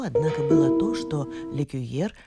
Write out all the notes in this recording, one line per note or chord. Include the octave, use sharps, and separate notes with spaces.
A#4
E4